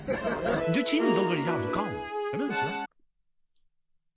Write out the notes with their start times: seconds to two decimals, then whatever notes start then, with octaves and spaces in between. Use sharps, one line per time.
0.19 C5
0.53 E4 A4 B4 E5
0.97 A#3 D#4 F4 F#4 G#4 A#5
1.43 D4 E4 F#4 B4
1.74 G#4
2.48 G#3 C#4 F#5 A5